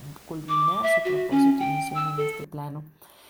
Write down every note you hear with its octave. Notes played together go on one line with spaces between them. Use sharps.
D6
E5
F#4
C#4
G5
E6
A4